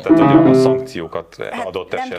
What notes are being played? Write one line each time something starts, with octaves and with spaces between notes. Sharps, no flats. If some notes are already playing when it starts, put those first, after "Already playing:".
E3
C#3
E3
C3